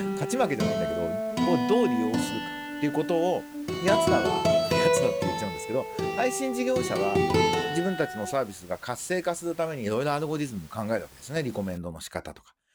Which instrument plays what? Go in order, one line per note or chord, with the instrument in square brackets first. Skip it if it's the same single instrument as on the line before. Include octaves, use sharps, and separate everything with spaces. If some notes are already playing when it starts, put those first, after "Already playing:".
Already playing: [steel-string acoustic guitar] G3
A3
B3
D4
F#4
E4
F#4
A4
E5
B4
C#5
A4
G4
F#4
G4
G4
B4
A4
F#4